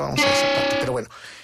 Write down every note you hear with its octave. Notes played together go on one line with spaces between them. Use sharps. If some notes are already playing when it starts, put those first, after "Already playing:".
D4 C#5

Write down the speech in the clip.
vamos a esa parte, pero bueno,